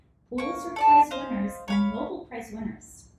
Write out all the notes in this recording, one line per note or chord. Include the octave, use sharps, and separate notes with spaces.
A#3 C#6
A4 D5 A5
C5 D#5 F5
C#5 F5 B5